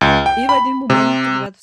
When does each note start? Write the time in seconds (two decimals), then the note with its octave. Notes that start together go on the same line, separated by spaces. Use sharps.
0.01 C#2
0.26 G5
0.49 B5
0.90 C3